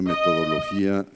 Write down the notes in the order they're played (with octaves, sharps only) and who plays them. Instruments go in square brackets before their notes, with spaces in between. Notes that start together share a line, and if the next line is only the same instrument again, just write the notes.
[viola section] D#5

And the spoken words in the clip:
metodología